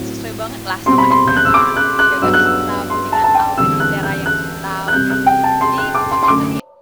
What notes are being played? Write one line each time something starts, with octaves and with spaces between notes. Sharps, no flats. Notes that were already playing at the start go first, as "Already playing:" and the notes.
Already playing: A2 F#3 C4
B2 G3 C4 C6
B5
C6
G6
F#6
E6
D6
F#6
F#6
G2 F#3 B3 E6
F#6
E6
C6
A5
A5
G5
E2 D3 G3 C4 E6
F#6
G6
F#6
F#6
C3 G3 C4 G6
F#6
G5
A5
C6
F#6
D6
C6
C6
F#2 D3 A3 D6